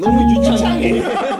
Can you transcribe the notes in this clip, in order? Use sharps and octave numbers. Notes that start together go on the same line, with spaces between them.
C#2 C#3 A#3 G#5
C#5
D#5
F4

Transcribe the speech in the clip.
너무 유- 유창해.